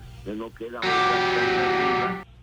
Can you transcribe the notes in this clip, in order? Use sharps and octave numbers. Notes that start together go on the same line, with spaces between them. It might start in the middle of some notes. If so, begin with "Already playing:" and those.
F#3 G4